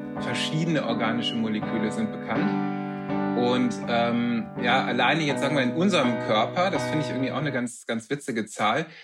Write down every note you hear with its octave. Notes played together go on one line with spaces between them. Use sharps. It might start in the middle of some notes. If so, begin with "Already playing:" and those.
Already playing: D3 G#3 B3 D4
D3 G#3 B3 D4
D3 G#3 B3 D4
D3 G#3 B3 D4
D3 G3 D4
D3 G3 D4
D3 G3 D4
D3 G3 D4
B2 B3 D#4
B2 B3 D#4
B2 B3 D#4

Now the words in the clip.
verschiedene organische Moleküle sind bekannt. Und ähm, ja, alleine jetzt sagen wir in unserem Körper, das finde ich irgendwie auch eine ganz, ganz witzige Zahl,